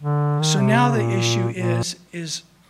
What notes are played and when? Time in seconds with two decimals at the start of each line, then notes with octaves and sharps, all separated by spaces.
0.03 D3
0.40 D#3
0.59 C3
0.78 C#3
0.97 A#2
1.54 A#2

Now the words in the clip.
so now the issue is, is